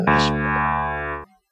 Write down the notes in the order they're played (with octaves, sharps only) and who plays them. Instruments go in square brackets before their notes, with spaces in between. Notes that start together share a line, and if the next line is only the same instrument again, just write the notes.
[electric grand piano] D2